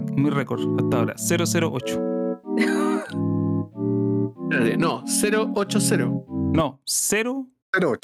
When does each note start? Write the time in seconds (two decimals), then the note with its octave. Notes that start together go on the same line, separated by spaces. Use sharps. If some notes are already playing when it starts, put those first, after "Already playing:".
Already playing: D3 F#3 A3
0.53 A2 E3 A3 D4 F#4
1.17 A2 F#3 A3
1.81 F#3 B3 E4 A4 C#5
2.45 G#3 B3 D#4 G4
3.09 G#2 E3 G#3 C#4 F4
3.73 A#2 F#3 A3 D4 G4
4.37 E3 G3 C4 F4
5.01 G3 A#3 C#4
5.65 C3 F3 G#3 C#4
6.29 F2 D3 G3 C4 E4